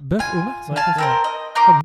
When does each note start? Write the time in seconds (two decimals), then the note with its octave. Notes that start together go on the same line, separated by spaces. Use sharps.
0.19 F4 G#5
0.76 F5 G#5 A5
0.98 C4 A#4 C5
1.24 D#5
1.55 D#4 A#4 C6 D6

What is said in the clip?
Bœuf homard, c'est Ouais, un classique? ouais, ouais. Ah bon?